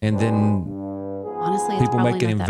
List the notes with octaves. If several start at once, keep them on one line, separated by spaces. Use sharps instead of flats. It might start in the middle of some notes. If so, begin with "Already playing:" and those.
B2 G3 G#3 D4 B4 C5
G2
G#2 F3 B3 G#4